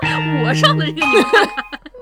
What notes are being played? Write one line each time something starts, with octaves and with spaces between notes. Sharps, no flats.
D#3 A#4 A5 A#5
G#5 C6 D#6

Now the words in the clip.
我上的这个你们看看，